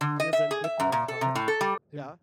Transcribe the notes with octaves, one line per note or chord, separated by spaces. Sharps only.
D3
D#5
E5
G#4
E5
F#2
A#2
A4
C3
A2
A4
G3